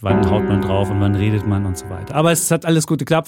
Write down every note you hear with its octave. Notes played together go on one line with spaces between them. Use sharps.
C2 F#3